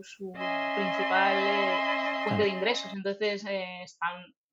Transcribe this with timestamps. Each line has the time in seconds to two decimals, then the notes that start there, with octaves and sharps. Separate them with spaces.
0.36 C#4 D#5 E5 G#5 C6